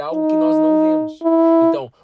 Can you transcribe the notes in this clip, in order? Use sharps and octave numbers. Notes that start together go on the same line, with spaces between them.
D#4
E4